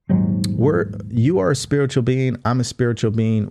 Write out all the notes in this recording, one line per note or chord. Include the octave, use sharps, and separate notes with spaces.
D#1 D#2 G#2 F#3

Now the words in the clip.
We're you are a spiritual being, I'm a spiritual being.